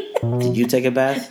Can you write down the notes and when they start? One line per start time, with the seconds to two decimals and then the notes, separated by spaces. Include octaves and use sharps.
0.23 A#2
0.32 B2